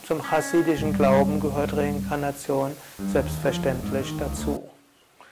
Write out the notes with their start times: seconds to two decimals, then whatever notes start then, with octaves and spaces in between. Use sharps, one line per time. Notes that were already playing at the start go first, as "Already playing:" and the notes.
0.24 C#4
0.78 C2 G#2 G3
2.99 G2
3.13 D#2
3.44 F3
3.62 F1
3.83 G#2
4.00 D#3
4.19 C#2
4.37 D2